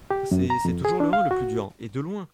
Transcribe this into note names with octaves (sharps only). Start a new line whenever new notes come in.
G4
F#2
A#5
F2
G#4
D4
F5
F#4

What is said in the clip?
C'est toujours le 1 le plus dur, et de loin.